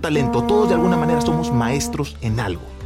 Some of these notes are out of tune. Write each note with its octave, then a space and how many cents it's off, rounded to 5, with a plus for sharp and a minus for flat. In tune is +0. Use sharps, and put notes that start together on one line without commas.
A#3 +25